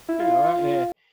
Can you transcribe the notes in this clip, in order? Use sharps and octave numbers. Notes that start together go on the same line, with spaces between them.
E4
F4